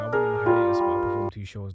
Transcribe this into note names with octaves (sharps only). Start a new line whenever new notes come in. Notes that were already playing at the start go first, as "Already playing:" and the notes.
Already playing: D4
G#4 A#4
G3 F4
G3